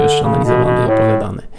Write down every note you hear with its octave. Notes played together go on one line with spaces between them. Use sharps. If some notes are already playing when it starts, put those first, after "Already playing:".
Already playing: D3
C#3
B2
B2
A2